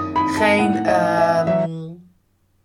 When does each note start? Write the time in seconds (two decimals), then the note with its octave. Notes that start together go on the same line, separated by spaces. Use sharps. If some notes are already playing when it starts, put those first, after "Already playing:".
Already playing: F#2 D#3 D#6
0.16 D#3 B5
0.37 A5
0.59 A2 F#5
0.88 D#5
1.03 E3
1.18 E5
1.47 F#3 E5